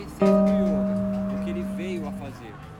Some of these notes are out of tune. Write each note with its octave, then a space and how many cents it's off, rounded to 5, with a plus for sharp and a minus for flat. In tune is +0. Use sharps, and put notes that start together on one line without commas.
G3 -10 D#5 +0